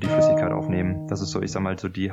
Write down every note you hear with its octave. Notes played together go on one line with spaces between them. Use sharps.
D#3 D#5